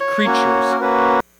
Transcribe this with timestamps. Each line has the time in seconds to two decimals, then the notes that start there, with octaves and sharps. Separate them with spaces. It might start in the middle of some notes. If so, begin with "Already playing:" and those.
Already playing: C#5
0.25 A#3 C#4 F#4
0.71 A#4
0.81 A#3 C#4 F#4 B4